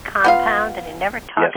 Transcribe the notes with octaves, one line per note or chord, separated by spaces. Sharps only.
B3 F4 F5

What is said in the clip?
compound and he never talks